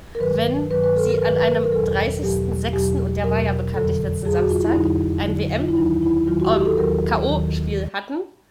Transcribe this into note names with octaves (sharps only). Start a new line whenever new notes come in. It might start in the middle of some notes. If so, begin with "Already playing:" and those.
A#4
G2 D#3 F#3 B4
G2 D#3 F#3 B4
B4
A4
A#4
G2 D#3 F#3 B4
B4
A#4
A#4
E2 B2 F#3 A4
E2 B2 F#3 G4
E2 B2 F#3 G4
E2 B2 F#3 A#4
F2 D3 F#3 A4
F2 D3 F#3 G#4
F#4
F4
E4
F2 D3 F#3 D#4
F2 D3 F#3
F4
E4
D#2 D#3 F#3 D#4
E4
D#2 D#3 F#3 F4
F#4
G4
A4
D#2 D#3 F#3 A#4
D#2 D#3 F#3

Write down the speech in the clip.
wenn sie an einem 30.06., und der war ja bekanntlich letzten Samstag, ein WM-K.O.-Spiel ähm, hatten,